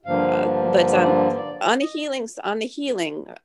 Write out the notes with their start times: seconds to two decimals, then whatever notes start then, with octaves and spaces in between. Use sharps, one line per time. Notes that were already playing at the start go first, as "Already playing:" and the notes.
0.05 G2 D3 F3 A#3 F5
0.93 D5
1.37 D5
1.81 D#5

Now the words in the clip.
uh, but um, on the healings, on the healing